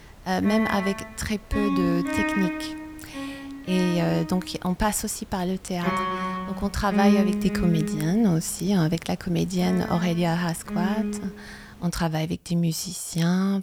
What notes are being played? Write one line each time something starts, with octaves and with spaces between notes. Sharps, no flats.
A3
C#4
D#4
C#4
D#4
F#3
G#3
G#3
A3
G#3